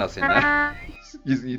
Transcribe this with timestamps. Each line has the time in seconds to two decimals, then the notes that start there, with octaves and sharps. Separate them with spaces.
0.22 C#4
0.28 F5
0.35 C#4
0.41 D4